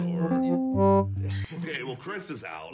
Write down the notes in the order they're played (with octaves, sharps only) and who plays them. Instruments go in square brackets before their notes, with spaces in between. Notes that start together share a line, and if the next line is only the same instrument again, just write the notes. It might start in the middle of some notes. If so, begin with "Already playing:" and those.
Already playing: [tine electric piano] F3
[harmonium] E3
[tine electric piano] C4
[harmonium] F3
[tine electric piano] G2 [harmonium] G3
[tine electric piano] G2